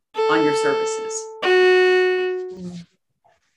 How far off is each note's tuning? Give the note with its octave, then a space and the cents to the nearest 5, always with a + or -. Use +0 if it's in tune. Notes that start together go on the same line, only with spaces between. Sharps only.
A4 +5
F#4 -10